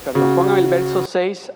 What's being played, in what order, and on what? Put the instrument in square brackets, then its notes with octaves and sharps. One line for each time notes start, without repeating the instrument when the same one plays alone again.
[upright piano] C#3 [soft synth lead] F#4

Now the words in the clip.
perdón. Pongan el verso 6